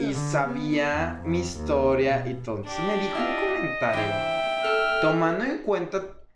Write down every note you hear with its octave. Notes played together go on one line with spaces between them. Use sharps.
D3
B3
E2
F2
D#2
B2
D4 G4
E4 F4 D#5 F5
E3 D4 C5 E5 G5
A4 F6